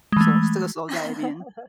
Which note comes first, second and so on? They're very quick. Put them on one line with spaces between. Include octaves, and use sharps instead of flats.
G#3 E3 A3